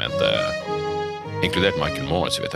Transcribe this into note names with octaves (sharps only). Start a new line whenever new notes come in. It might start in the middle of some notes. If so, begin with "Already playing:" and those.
F#2 D#3 C#5
D#5
F2 D#3 G#4
G#2 D#3 A#4
B4
F#2 C#3 D#5
C#5